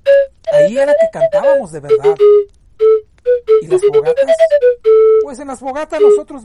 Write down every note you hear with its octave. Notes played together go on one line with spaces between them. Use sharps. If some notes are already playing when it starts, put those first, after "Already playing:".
C#5
E5
D5
C#5
D5
E5
E5
D5
C#5
A4
G#4
G#4
A4
B4
A4
F#4
G#4
A4
B4
C#5
E5
E5
D5
B4
A4
G#4